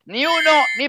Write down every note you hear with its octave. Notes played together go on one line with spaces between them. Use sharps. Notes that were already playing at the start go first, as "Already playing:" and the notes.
A6 A#6 C7 C#7 G7